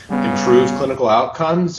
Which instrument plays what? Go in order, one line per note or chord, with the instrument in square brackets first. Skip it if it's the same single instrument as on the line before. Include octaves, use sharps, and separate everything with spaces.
[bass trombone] C#3 [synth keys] G3 B3